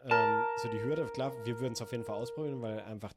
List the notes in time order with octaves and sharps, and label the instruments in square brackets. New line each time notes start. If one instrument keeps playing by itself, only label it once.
[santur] A#4 [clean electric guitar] A5